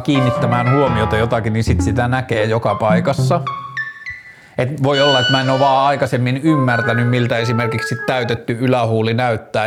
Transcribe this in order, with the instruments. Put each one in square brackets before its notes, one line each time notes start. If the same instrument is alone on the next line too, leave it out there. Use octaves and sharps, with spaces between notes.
[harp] C#5 D5 F#5 G5 C6 C7
A#1 C#3
B6
D#6 E6 G#6 C7 C#7 D#7
E2 A3 B4 G#5 A#5 D6
[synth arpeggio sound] F2
C#4
A4
C6
F3
C3
C#6
A6
B6
[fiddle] F#6
D5
[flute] C5
F#6
G#4
C#5
A4
G#6
G#4
G#5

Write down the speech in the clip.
kiinnittämään huomiota jotakin, niin sit sitä näkee joka paikassa. Et voi olla, että mä en ole vaan aikaisemmin ymmärtänyt, miltä esimerkiksi täytetty ylähuuli näyttää